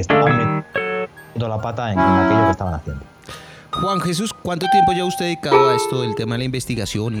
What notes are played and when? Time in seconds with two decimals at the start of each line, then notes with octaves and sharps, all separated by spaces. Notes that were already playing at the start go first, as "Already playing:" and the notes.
0.10 D3 G#3 A3 D4 F5 E6
0.27 D#3 G3 E6 G#6
0.76 F#3 A4 C#5
1.96 F#3 C#4 E4
3.73 D#6
4.64 G5
5.52 F4 G#4 A4 A5